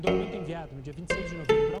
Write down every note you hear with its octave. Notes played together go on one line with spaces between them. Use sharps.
F#2
C5
A4